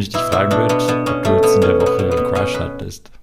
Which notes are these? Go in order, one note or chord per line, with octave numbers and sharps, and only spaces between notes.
B2 E4
B2 E4
B2 D4
B2 B3
B2 B3
B2 C#4
B2 A3
B2 B3
B2 C#4
B2
B3
B2
B3
B2
B2 C#4
B2 B4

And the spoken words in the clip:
ich dich fragen würde, ob du jetzt in der Woche einen Crush hattest.